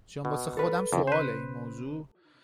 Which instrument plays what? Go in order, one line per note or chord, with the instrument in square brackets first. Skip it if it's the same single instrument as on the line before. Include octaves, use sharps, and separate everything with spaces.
[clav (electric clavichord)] B2
[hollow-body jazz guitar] A4 B4
[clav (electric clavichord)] F2 [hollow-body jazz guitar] C#3
[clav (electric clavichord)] B4 C5